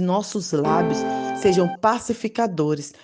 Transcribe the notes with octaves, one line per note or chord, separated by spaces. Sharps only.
C3 A3 G4 G5